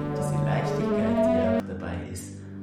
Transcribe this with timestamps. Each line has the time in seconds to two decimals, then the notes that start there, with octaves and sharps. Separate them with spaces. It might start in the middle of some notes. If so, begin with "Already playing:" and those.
Already playing: D3
0.13 C#5
0.39 C#5
0.65 G#4
0.81 A3
0.91 G#3 E5
1.01 A3
1.09 A#3
1.17 E5
1.26 B3
1.44 A#3 C#5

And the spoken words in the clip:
diese Leichtigkeit, die ja auch dabei ist,